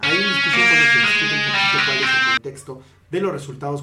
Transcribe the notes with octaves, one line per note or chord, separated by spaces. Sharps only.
C#4
A#3
G#3
G3
G#3
C4